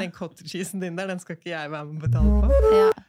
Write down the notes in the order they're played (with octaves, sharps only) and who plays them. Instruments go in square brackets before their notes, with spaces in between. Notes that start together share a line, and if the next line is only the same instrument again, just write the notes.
[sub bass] A#2
[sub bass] B1 [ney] G#3
[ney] C#5
A4